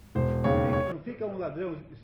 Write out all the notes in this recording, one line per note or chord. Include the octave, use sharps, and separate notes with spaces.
E1 C5
D#2 C#3 C#5
C#5